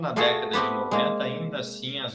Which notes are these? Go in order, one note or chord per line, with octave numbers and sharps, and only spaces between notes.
A3 F4 F#4 G#4 A4
A3 B3 C4 G4 B4
G#3 A#3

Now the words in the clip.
na década de 90, ainda assim as